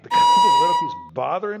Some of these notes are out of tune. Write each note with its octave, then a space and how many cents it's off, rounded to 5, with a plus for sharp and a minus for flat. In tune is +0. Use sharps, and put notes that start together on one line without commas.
B5 -40